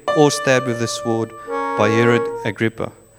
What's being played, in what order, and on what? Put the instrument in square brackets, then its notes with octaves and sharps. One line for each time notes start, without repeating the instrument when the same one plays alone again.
[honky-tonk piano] D5
[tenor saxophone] C#4 [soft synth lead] A#4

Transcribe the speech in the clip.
or stabbed with a sword by Herod Agrippa